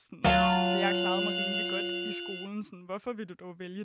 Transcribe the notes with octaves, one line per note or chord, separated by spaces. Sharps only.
D2 D#3 F#3 F4 F5 A5 F#6